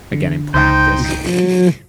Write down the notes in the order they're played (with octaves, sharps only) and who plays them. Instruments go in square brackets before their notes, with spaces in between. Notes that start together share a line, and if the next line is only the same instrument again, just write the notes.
[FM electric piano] D3
[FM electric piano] C#2 [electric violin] D#4 G5 [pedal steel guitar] C5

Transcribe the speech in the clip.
again, in practice, eh,